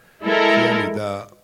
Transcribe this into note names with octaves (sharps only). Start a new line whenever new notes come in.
G#3 E4 A4 A#4